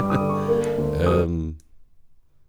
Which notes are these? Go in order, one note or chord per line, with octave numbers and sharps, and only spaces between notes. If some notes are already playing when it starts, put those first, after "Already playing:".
Already playing: G2 G3 D6
D#6
D3
C#6
A#3
D2
F#3 D#6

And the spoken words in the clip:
Ähm,